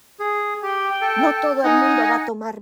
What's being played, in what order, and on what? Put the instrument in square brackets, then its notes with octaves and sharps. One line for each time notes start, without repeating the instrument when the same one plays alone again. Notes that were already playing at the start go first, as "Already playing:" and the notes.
[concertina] G#4
[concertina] G4 [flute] G5
[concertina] A4
[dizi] D#4 [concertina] D#5 F#5 [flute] G#5